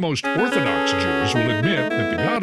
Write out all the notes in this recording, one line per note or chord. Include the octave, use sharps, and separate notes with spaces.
C#4 G#4
B3
C#4 B4
C#4 A4
G#4
A4
G#4
F#4
F#4
B3
A3 D#4
G#3 D#4
E4
A3 D#4
B3 E4
B3 D#4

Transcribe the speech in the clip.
most Orthodox Jews will admit that the God